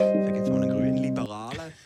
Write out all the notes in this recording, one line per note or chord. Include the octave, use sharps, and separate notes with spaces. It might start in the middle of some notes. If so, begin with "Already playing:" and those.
Already playing: G3 C5 D#5
G3
C3
C3